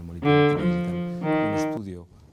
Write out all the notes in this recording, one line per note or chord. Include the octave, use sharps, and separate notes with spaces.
D3
F3
D#3